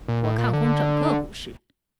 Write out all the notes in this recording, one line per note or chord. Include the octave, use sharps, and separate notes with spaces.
A#2
A2
A#2
D3